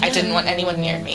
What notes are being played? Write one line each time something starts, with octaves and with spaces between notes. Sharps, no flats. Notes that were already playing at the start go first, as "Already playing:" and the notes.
A3
F3
E3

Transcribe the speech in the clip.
I didn't want anyone near me.